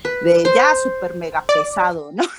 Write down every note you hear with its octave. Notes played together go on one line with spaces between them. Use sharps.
B4
C5
D5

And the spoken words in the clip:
de ya súper mega pesado, ¿no?